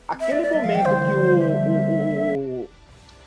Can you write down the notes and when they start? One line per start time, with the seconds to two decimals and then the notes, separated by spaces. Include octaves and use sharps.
0.11 C4
0.20 E5
0.32 A#3 D5
0.42 D5
0.53 G3 E5
0.63 F3 F5
0.74 E3 G5
0.85 D3 C5
1.07 G3
1.17 F3
1.39 G3 E5
1.49 A3
1.60 C4
1.71 A#3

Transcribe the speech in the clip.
aquele momento que o, o,